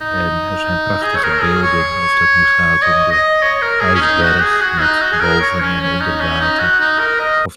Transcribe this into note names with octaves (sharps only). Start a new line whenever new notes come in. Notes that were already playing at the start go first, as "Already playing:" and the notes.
Already playing: D#4
G#4
C#5
A#4
G#4
C#5
D#5
D#5
C#5
A#4
G#4
C#4
D#4
F#4
G#4
F#4
D#4
F#4
G#4
A#4
C#5
C#4
C#4
D#4
C#4
D#4
F#4
D#4
A#4
D#5